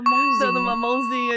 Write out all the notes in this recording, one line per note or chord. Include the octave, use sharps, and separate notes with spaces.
C#6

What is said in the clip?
mãozinha. Dando uma mãozinha,